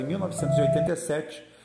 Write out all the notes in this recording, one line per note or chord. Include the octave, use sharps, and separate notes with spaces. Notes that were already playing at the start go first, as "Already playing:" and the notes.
Already playing: D5
G#2 E3
C#2 C#3 E3 E5
E3